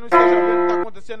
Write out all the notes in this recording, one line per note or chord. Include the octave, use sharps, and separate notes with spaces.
F3 E4 D#5 B5